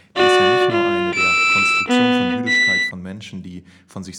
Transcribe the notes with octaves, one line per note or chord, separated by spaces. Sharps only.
F#4 D5
F4
E6 D7
B3
B6